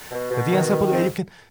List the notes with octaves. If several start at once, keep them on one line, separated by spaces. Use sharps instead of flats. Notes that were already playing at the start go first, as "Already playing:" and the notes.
B2
B2
D#3
D#3
G#2 C4